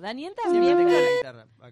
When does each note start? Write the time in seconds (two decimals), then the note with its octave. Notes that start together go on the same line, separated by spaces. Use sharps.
0.45 F4
0.89 B4